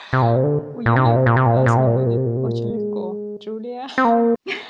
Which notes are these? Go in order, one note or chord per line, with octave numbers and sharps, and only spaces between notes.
C3
A#2
C3
D3
A#2
C3
A#2
C3
A#2
C3
A#2
C3
A#2
C3
A#2
C3
A#2
C3
A#2
C3
A#2
A#3
G#3
C4
A#3